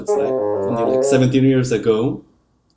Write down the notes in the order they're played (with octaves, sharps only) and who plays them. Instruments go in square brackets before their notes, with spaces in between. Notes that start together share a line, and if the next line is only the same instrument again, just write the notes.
[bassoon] G#3
C#3
C3
G#2
G2
A#2
C3
C#3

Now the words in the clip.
It's like something like 17 years ago.